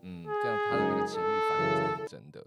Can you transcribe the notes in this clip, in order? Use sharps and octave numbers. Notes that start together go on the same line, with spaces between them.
G#4
F#2 C#3 G#3 D#4
A4
F#2 C#3 E3